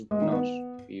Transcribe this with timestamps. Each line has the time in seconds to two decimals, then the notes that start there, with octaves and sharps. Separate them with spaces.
0.11 G#3
0.22 D#3
0.32 B3